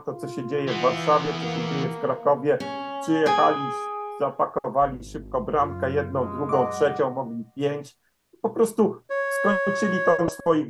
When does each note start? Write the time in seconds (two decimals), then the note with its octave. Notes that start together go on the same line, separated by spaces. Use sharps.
0.10 F4
0.67 E3 B3
1.43 A#3
2.60 C#4
3.26 G#4 G5 G#5
4.81 G#1
5.59 F#2 F4
6.13 G#3
6.49 D#5 F#5 D6
9.10 C#5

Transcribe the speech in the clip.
to, co się dzieje w Warszawie, co się dzieje w Krakowie, przyjechali, zapakowali szybko bramkę, jedną, drugą, trzecią, mogli pięć. Po prostu skończyli to na swoich